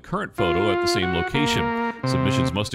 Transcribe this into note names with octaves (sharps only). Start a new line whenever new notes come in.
F4
F#4
A#3
C3